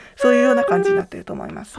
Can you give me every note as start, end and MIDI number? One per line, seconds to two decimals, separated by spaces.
0.21 0.66 73
0.68 0.80 67
0.84 0.98 67